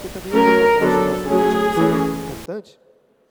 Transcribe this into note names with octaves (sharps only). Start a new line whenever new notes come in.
F#3 A3 C#4 A#4
D3 F#3 B3 D4 A4
F#3 A3 C#4 G#4
E3 A3 C#4